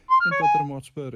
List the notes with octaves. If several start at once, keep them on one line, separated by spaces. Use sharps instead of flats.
C6
F6
C#5
G#5